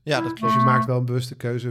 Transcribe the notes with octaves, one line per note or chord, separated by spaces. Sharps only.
E4
A3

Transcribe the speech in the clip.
Ja, dat klopt. Dus je maakt wel een bewuste keuze.